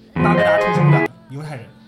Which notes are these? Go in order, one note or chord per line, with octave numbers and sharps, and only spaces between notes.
E2 F3
C5 D#5
G#4 C5
D3 F3
E4 G#4